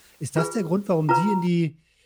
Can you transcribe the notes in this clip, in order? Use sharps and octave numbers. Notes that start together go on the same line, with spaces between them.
F4 G#4 B4
F4 B4 A#5